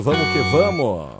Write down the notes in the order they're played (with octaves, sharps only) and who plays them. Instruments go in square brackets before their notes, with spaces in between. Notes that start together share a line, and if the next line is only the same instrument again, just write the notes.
[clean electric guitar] F#2 F#4 [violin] D6 C#7